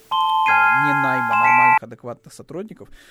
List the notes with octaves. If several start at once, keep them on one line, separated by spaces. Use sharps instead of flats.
A5 C6 G7
G#5 F6 G#6 C7 D#7
G#5 C6 E7
A5 B6 C#7 D7